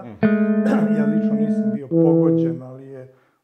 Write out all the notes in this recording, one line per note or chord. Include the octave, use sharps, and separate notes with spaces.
G#3 A3
E3